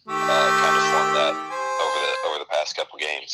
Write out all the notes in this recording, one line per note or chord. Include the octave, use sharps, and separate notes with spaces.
D#3 A3 G4
C5 G#5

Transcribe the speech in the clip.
uh, kind of form that over the over the past couple games.